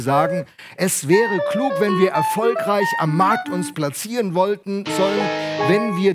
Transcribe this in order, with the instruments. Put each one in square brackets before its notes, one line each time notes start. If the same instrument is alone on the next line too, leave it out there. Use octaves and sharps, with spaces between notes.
[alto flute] C#5
[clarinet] A#5
D5
C#5
F#4
A5
G4
E5
A#5
D4
F#5
D4
[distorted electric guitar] G#2 D#3 [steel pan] D#4 [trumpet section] A4
[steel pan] B4 G#5 [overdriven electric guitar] D#5
[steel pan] G#4 G#5 [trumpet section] C#6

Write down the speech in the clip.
sagen, es wäre klug, wenn wir erfolgreich am Markt uns platzieren wollten sollen, wenn wir